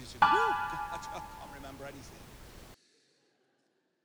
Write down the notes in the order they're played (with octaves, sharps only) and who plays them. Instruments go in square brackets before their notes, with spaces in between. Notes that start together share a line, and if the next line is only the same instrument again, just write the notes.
[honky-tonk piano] G#5 A5 B5 D6 F6 F#6